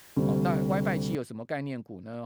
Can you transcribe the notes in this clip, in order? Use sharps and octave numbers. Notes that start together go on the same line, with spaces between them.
D2 C3 G3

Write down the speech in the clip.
好，那 WiFi 七有什么概念股呢？